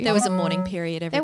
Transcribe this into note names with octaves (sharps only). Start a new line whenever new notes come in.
E3
G#3
B3
F#3